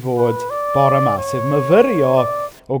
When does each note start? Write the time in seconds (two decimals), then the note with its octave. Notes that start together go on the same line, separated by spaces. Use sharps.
0.17 B4
0.50 D5
1.18 C#5
2.17 D5